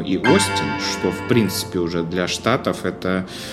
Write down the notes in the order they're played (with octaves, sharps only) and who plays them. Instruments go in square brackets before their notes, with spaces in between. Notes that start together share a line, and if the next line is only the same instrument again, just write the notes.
[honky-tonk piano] G2 A5 G6 C7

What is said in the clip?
и Остин, что в принципе уже для штатов это